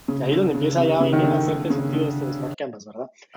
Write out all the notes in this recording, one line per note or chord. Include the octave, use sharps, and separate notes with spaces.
C#3
D3
C#3
C3
C#3
D#3
D3
D3
C#3
D3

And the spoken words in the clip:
Ahí es donde empieza ya a, hacerte sentido esto de Smart Canvas, ¿verdad?